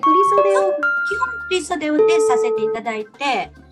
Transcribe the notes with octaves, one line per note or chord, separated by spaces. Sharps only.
C#6
D5
F6
A4